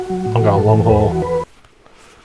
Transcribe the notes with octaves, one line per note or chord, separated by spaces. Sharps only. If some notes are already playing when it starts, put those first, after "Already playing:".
Already playing: F#4
F#3
A2
E3
A2 A4
E3
E2 B4
A4
E3
F#4
B4